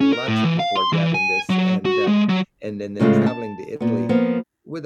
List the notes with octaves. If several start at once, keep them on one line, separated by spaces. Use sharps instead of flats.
C#4
A#4
A2
E3
F5
C6
E3
G#5
F#3
F#4
G#3
F#3
A2 C#3 G#3 A3 F4
A5
A#2 B3
F3 A#3 B3